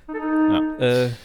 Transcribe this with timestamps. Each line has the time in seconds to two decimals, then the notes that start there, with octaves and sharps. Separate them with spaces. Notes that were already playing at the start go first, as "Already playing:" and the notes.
0.09 D#4
0.14 A4
0.19 D#4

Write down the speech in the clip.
Ja. Äh,